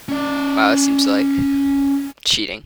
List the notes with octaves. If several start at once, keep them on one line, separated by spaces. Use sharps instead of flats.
C#4 D5